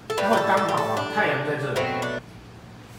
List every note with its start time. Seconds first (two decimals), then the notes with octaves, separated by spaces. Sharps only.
0.10 A4
0.18 A2 G3 B4
0.33 G4
0.37 A4
0.57 A4
0.69 G4
0.77 A4
0.97 D4
1.76 B2 F#3 A3 C4
2.02 D4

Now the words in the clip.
它会刚好啊，太阳在这里，